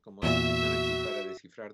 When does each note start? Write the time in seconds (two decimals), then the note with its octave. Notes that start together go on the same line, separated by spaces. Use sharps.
0.23 E2 A#2 F#4 E5